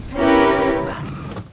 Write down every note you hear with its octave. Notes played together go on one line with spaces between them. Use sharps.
C#4 E4 G4 A#4 B4